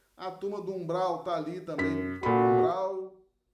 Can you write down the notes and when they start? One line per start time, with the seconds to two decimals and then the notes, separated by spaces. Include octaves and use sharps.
1.78 F#2 B6
2.23 A#2 F#4 A4 B5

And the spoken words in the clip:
A turma do umbral está ali também no umbral,